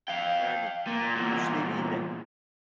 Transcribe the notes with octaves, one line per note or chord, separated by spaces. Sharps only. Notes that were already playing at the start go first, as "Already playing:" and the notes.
F5 G5
A#2
E2 A#2